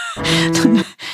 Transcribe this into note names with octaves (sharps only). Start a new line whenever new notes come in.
E3